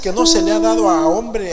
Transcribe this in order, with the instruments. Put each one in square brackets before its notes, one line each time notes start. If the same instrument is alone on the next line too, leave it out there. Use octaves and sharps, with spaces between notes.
[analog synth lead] E4